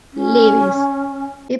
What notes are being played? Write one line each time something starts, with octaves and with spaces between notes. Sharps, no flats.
C#4